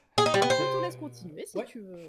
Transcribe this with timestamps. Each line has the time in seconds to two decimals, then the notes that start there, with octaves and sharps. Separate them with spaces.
0.18 G#4
0.26 D#4
0.34 G3
0.42 B3
0.50 C5